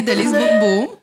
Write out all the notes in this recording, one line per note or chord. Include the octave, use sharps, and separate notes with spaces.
B4
E4
D4
D5
D#5